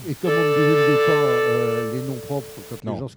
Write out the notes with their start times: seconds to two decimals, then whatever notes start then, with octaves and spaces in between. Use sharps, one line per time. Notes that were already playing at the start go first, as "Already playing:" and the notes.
0.25 A4 D5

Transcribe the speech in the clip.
et comme on ne divulgue pas euh, les noms propres quand Non, les gens se